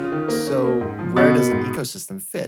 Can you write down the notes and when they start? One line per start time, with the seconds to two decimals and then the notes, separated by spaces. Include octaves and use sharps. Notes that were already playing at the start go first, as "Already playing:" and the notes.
Already playing: C#3 F4
0.12 D#3
0.28 A#3
0.47 C#4
0.64 A#3
0.81 G#2
0.99 F3
1.17 B2 C#4
1.34 A#3
1.51 G#2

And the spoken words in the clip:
So, where does an ecosystem fit?